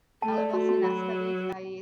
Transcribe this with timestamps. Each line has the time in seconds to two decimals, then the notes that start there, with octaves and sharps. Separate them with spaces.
0.22 A3 A5
0.38 D5
0.53 A3 F#4
0.69 F#4
0.84 F#3 B5